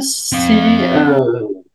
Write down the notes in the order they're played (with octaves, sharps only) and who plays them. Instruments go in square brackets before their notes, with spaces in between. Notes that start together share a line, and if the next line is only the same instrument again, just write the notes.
[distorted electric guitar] C4 F5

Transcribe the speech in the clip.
c'est euh,